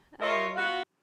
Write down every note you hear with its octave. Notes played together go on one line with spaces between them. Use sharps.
F4 A#4 C#5 D#5 E5
B3 F4 F#4